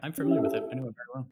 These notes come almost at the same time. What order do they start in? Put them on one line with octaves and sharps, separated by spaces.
C#4 G4 E4 E5 A4